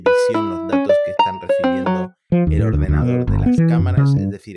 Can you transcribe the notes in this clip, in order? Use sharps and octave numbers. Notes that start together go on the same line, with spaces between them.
B4
E4
C#4
D5
A#5
C#5
C4
F#3
F3
D#2
A2
D2
D2
B2
G1
B3
E3
F#2
C#3
G2